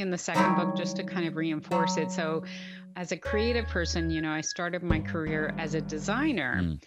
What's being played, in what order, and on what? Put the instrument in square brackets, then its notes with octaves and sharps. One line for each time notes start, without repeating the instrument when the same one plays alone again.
[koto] D#3 F#3 G3 D#4 E4 C#5
F#3
[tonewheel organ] D#2 [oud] C#4 [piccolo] G#6
[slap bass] G2
G#1 G3 D4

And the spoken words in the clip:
in the second book just to kind of reinforce it. So as a creative person, you know, I started my career as a designer. Mm.